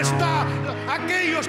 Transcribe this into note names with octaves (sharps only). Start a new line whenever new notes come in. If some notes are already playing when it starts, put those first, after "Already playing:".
Already playing: C#3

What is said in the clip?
está aquellos